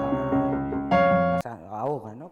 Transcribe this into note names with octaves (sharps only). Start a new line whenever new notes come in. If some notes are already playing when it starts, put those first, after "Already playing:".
Already playing: C#2 C#5
C3
C#2
C#2
C#2
F2 C#5 F5
F2